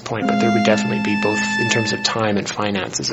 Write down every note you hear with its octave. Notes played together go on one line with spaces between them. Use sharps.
G#3 C4 F5
A5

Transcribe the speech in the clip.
point, but there would definitely be both in terms of time and finances